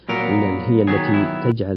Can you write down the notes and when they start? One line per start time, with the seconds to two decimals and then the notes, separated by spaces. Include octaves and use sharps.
0.09 A#2 F#3 B3 A#4
0.87 D#3 F#3 B3 G#4
1.14 E4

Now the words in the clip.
هي التي تجعل